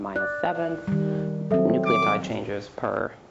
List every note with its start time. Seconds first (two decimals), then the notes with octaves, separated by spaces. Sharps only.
0.16 D5 F#6
0.88 D#3 G3
1.51 F#3 C4 A4 E5
1.86 D6